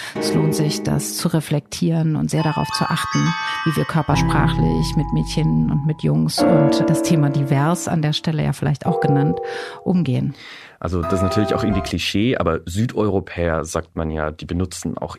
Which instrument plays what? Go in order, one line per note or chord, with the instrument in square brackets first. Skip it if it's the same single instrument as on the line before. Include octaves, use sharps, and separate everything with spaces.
[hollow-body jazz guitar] G#3 A3 D#4 F#4 G4 A#4
[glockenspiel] A5 C6 A6 F#7
C#6 D#6 G6 A6
C#6 D#6 E6 B6
G#6 A6 B6 C#7 F#7
A5 C6 D6 G6 B6
E6 A#6 F#7 G7
[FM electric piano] G1 C3 E3 G#5 A#5 B5
[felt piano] A#3 D4 E4 C5 C#5 F5
[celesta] F#4 G#4 A#4 B4 F5 G5
[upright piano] F2 D#6 [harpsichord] E5
[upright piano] G4
[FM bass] D1 [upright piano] F5 C6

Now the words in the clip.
Es lohnt sich, das zu reflektieren und sehr darauf zu achten, wie wir körpersprachlich mit Mädchen und mit Jungs und das Thema divers an der Stelle ja vielleicht auch genannt umgehen. Also das ist natürlich auch irgendwie Klischee, aber Südeuropäer, sagt man ja, die benutzen auch